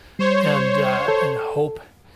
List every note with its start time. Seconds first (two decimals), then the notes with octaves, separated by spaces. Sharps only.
0.19 G3 C5 C#5
1.08 A4